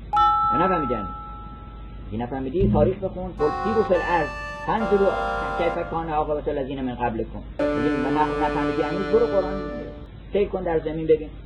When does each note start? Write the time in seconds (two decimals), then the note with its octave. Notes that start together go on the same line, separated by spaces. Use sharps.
0.13 G#5 E6
2.60 A#1 G#3
3.39 C4 F#4
3.94 D5 A5
4.79 G3 A#3 C4 F5
7.59 D3 D4 D5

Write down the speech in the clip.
یا نفهمیدن؟ این نفهمیدی تاریخ بخون. قل سیرو فی الارض رو کیف کان عاقبت الذین من قبل کن اگه نخون نفهمیدی هنوز؟ برو قرآن سیر کن در زمین ببین.